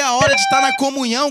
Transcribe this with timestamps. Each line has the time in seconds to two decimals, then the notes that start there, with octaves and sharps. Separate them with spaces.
0.22 D#5
0.27 C#5
0.33 G5